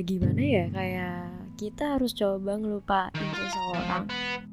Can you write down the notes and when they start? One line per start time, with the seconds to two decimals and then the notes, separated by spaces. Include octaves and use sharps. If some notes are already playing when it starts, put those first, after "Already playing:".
0.21 G2 B2 D3
3.15 D#3
3.33 F4
3.53 A#5
3.74 F3
4.10 B3